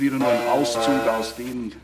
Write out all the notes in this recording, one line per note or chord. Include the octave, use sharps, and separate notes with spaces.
A#2
A2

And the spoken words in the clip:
wieder nur ein Auszug aus denen,